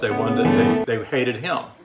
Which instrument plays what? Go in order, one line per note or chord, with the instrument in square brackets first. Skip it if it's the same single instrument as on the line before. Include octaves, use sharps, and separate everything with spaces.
[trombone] C#3 [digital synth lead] B3
[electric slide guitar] G2 D3 E3 [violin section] A3 A#4